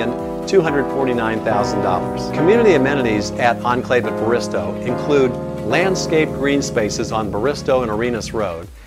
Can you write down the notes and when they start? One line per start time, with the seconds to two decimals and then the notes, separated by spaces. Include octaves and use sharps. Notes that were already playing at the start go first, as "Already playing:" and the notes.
Already playing: E3 G3 B3 E4
0.66 E3 G3 B3 E4
1.50 C2 B2 G3 B3 D#4
2.35 C2 B2 G3 B3 D#4
3.18 G#2 F3 G#3
4.03 G#2 F3 G#3
4.87 D#2 C#3 F3 G#3
5.70 D#2 C#3 F3 G#3